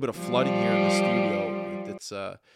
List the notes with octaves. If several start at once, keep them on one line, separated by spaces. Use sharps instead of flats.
F3 G3